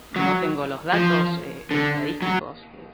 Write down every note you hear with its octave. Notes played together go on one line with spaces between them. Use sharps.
F#3
F3
D3
F#3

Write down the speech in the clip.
no tengo los datos eh, estadísticos,